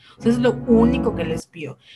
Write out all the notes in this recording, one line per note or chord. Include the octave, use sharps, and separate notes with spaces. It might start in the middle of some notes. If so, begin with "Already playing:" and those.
A#1 C#3 G#3 B3
C#2 E3 F#3 A3 A#3 C#4
A#1 F#2 E3